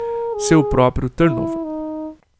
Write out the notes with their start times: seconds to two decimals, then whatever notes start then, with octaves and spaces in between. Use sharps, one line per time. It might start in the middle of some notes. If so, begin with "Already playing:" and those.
Already playing: A#4
0.35 G#4
1.20 E4
1.64 D#4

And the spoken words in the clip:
seu próprio turnover.